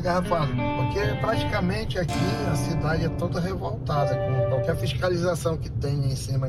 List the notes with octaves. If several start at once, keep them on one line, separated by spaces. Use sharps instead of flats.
F2
G#3
B2
D4
C4
D4
F#2 A3 D4 F4
G4 D5